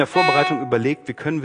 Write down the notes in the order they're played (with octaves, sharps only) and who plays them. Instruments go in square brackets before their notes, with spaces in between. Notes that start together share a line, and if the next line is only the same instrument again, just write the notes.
[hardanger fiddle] F#4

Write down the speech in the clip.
der Vorbereitung überlegt, wie können